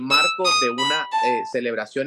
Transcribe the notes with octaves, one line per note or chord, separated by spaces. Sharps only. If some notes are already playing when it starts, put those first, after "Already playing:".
E6
D#6
B5
A5